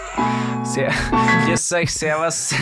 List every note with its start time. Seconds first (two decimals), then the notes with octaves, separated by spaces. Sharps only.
0.17 B2 A3 G#5 B5
1.12 B2 A3 A5 C#6
1.28 G#6 B6